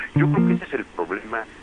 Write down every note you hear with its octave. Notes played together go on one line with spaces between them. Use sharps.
D3
F3 A#3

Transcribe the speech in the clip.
Yo creo que ese es el problema